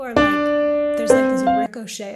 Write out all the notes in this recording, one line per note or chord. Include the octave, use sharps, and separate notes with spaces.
D4 D5
C4 C5
F5